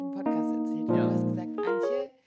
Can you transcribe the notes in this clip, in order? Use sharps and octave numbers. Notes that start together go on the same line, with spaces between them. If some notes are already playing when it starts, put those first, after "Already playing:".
Already playing: C#4
A#3 D#4
A#2 F3 G#3
G#4
F4 A#4
G#4 C#5